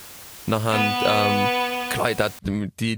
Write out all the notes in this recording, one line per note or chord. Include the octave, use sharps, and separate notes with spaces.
B3 B4